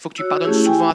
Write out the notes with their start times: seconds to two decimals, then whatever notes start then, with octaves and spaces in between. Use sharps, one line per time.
0.18 F#4 C#5 E6
0.43 A3 C#4 E4 G4 G#4
0.65 G4 G5 G#5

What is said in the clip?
faut que tu pardonnes souvent à